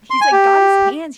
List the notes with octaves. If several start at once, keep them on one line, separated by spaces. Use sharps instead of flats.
C6
G#5
G4